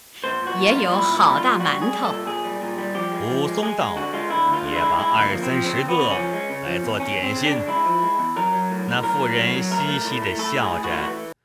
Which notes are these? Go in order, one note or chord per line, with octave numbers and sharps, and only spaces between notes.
A#2 C5
A#2
F#4
A#2
F4
G3
A#2 E4
A#2
E4
G3
F4
A#2
G3 F#4
G3
G#4
G3
A#2 A4
A#2 G#4
G3
A#2
G3
F3 G4
G#3
F3
G#3
G#3 G#4
G#3
D3 F#4
G#3 F4
D3 E4
D2
F4
D3
E4
G#3
G#3 E4
D2
A#3
F3
C4
F3
C#3 C4
E2
B3
C#3
C#4
F3
G#3
C#3
F3
E2
E2 C#4
E2
C4
C#3
D4
C#3
G#3 E4
F3
G#3
E2
F#3 A#4
F#3
A2
A2
F#3 A#4
A2
F#3
F#3
A3 A#4
A3
A2
A3
A2 A4
A2
G#4
A2
F#4
A3 F4
F#4
E3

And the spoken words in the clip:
：“也有好大馒头。”武松道：“也把二三十个来做点心。”那妇人嘻嘻的笑着，